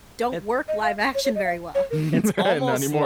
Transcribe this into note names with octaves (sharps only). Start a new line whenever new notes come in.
D#5
F5
C#5
C#5
D#5
F5
C#5
A#4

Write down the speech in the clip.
don't It- work live action very well. It's Not almost anymore.